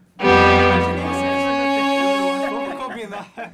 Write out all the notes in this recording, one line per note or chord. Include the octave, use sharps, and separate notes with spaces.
F2 F3 G3 B3 G4
C#4 C#5